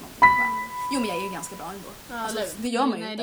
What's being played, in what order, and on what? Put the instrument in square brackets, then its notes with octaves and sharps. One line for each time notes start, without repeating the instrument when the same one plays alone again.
[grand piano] B5 B6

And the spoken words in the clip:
någonting och bara Jo men jag är ju ganska bra ändå. Mm. Ja, alltså, det gör man ju Nej, inte.